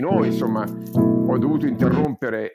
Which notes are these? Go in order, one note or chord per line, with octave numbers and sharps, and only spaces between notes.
B2 F#3 A3 E4 A4
B2 F#3 A3 E4 A4
E2 C3 F#3 C4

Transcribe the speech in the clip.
noi, insomma, ho dovuto interrompere